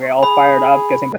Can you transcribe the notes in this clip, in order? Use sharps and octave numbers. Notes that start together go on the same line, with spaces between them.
G#4 B5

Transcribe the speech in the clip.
que all fired up, que siempre